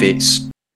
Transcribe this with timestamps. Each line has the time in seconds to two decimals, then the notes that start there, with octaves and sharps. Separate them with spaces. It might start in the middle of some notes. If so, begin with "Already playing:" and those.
Already playing: C#3 A3 C4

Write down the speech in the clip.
it's,